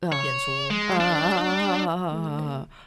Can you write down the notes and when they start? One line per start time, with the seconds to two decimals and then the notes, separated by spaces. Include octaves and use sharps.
0.12 C#5
0.70 G#3
1.00 D4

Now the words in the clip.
演出体啊验。这样啊啊！